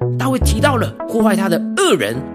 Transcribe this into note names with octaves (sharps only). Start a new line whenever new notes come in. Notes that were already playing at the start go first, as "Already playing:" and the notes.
B2
D2
G#1
E4
A3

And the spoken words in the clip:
大卫提到了破坏他的恶人